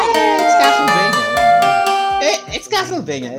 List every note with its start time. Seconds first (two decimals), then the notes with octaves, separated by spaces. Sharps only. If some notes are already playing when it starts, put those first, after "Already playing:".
Already playing: A#4
0.14 D#4
0.39 F5
0.64 G#4
0.88 D5
1.13 D5
1.37 F5
1.62 G4
1.86 G4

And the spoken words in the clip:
Eh, it's Oh. Castlevania, you know. Oh, yes. Eh, it's Castlevania.